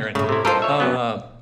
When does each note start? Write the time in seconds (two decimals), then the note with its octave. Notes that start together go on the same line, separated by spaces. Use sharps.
0.15 A2 C#3 A3
0.29 C3 E4
0.45 D#4 F4 A4 A#4 C5
0.62 C#5 E5
0.80 F#2 F#3 B3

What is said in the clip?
ignorant. Uh,